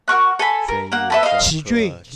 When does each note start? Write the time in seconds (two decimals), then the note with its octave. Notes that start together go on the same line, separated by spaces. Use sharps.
0.08 F#4 A#4 C#6 F#6
0.39 A4 G#5 B5
0.68 A#4
0.92 A#3 F#5
1.10 A4 B4 E5
1.23 D#5 F5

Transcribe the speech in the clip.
轩逸、奇骏